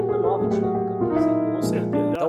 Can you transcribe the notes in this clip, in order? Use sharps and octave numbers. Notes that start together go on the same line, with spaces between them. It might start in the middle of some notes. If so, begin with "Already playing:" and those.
Already playing: A#2 G3 A#3 F#4 G4
G#4
A4
A2 F#3 A#3 G#4
G4
F#4
G4
A#2 F#3 A#3 F4
D#4
E4
A#2 F3 G#3
D4